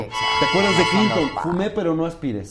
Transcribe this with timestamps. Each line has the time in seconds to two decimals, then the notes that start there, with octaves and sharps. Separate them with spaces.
0.13 A4 B5 C#6 F6 C7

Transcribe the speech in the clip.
exacto, ¿Te acuerdas no de Clinton? Fumé pero no aspires.